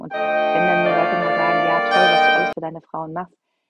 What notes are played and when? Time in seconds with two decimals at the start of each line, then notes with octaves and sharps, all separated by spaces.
0.12 D3 F3 A3 D#5 G5
0.83 D5 F5
1.18 D5 F5
1.54 D3 G3 A#3
1.90 D#5 G5